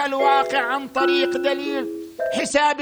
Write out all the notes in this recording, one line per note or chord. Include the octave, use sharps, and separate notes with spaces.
F#4 G#4 B4 E5 C7
F4 G5 E6 F#6 E7
E4 G#4
B4 C5 D#5 E5 G6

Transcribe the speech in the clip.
الواقع عن طريق دليل حساب